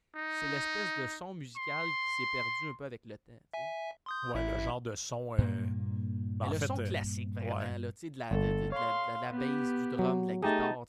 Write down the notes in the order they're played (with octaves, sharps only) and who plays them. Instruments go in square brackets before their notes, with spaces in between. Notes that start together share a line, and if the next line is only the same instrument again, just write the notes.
[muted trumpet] D#4
C6
[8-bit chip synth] E5 G#5
C6 D#6 G6
A1 E4 E5
[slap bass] G2 A#2 A#3
[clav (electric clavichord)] G1 [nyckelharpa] A4
[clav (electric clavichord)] C#5 [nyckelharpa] F5 C6
[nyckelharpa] B3 G4
[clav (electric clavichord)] F#3
[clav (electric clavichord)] A3 G4 G#4 [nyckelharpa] D#4 A5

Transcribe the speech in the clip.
C'est l'espèce de son musical qui s'est perdu un peu avec le temps. tu sais. Ouais, le genre de son. euh, ben, le fait, son euh, classique, vraiment, ouais. là, de la, de, de- de la, de bass, du drum, de la guitare.